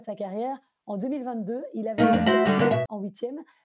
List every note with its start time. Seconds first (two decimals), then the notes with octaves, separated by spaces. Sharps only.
1.98 A3 A#3 D#4
2.13 F2 D4
2.26 E4 F#4 C5
2.45 D3 G3 F#4
2.59 D3 A#3 B3
2.71 B2 E5